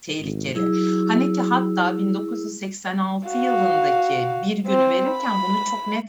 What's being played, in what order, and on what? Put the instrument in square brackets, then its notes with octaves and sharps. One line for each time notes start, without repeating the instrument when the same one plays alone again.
[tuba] G#1
[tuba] F#3 [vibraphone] E4 G#4 E6
[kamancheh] F#4 F5
C4
B5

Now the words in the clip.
tehlikeli. Haneke hatta 1986 yılındaki bir günü verirken bunu çok net